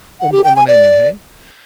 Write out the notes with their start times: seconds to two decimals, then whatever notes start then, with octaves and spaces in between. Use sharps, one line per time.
0.20 F#5
0.32 G4
0.44 G5
0.56 G#5
0.68 D5